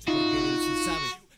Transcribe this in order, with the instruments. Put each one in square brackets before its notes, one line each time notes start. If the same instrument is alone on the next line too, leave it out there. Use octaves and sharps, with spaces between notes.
[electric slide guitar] D#4 F4 [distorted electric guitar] F#4